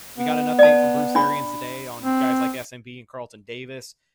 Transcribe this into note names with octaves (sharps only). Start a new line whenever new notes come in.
B3
D5 A5
D4 B5
C4